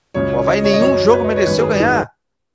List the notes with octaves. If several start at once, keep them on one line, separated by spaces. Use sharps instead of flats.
C#2 C#3 F#3 C#5
D#5
C#5
D#5
F#2 F#3 C#5
B4
D#5
C#5
G#1 F#2 D#3 B4
G#4
D#4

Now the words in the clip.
O Havaí nenhum jogo mereceu ganhar.